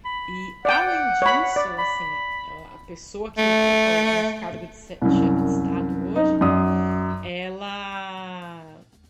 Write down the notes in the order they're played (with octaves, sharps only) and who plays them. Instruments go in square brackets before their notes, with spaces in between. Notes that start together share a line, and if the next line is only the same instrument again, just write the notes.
[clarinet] B5
[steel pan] D5 G5 [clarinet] F#5
[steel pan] C#5 B5
D5
[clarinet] B5
[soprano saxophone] A3
[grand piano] C2 F#2
[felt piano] D#4
[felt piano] F#2 [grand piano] D5 D#6